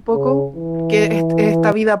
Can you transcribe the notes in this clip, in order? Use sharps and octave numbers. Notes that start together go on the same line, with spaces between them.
C#3
E3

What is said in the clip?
poco, que es, esta vida